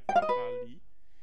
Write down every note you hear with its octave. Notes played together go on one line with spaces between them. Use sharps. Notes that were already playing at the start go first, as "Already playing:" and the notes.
G5
F5
D#5
B4